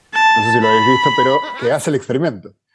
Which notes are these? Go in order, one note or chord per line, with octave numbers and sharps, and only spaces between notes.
A5
B5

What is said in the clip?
No sé si lo habéis visto, pero que hace el experimento.